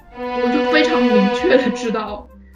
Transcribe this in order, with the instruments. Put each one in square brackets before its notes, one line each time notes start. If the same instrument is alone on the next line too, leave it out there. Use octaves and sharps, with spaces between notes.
[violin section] B3 B4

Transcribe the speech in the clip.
我就非常明确的知道，